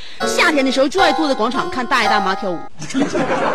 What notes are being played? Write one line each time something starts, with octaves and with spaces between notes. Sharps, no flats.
A#3 F#4 A4 C#5 E5 F#5
B4 C5 F5 G5 G#5
F4 F#4
D#5 F5 G5 G#5 B5